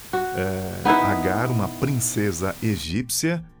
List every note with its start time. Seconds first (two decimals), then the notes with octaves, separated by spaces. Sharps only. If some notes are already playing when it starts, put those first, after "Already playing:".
0.13 F#4
0.85 B3 D#4 E4 B4